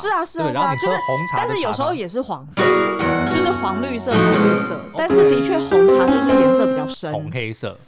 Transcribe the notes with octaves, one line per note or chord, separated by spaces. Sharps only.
B5
G3 E4 F#4 G#4 A#4
E2 F#5
C#4 F#4
F3 A3 D#4 E4 F#4
B2 F3 G#3 C4 C#4
C#3
G4
C4
C#4
C4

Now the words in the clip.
是啊是啊，然后你喝红茶，但是有时候也是黄色哦，就是黄绿色黄绿色，但是的确红茶就是颜色比较深，红黑色。